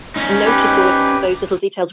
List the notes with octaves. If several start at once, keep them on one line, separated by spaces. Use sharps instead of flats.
C#4 D#4
G4 B4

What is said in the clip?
notice all of those little details.